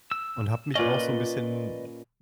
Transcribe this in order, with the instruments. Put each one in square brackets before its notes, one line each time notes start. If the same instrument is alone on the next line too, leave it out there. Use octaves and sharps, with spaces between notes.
[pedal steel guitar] E6
[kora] A#2 C#4 [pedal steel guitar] B4 D5 D#5